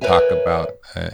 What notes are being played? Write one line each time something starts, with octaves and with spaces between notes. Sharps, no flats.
A#4 B4 C#5 E5 G#5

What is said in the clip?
talk about uh,